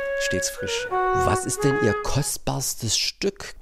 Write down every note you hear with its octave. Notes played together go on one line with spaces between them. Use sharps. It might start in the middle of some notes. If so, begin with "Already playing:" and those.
Already playing: C#5
B4
A#4
B4
F#4
G#4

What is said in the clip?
stets frisch. Was ist denn Ihr kostbarstes Stück?